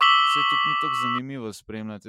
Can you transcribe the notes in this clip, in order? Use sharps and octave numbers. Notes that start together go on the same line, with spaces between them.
C#6 D6 E6 B6 F#7 G7